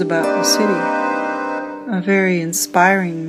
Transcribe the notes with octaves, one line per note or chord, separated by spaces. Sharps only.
A#3 C4 D#4 B4 C5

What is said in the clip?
about the city, a very inspiring